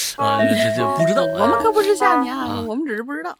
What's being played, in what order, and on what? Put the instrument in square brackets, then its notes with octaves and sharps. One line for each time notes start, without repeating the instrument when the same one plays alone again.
[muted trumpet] C#4 [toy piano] A#4
[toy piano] E5
E5
[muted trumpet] C#4 [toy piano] F#4
[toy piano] E5
C#5
[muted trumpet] A#3 [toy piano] C#5
[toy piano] D#4
D#4
[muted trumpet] B3 [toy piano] D#4
[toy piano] D#4
D#4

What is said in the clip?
啊，这这不知道。我们可不是吓你啊，我们只是不知道。